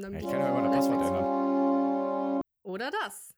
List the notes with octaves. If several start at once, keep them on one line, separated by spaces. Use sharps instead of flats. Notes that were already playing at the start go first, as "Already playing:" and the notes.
G3 C#4 F4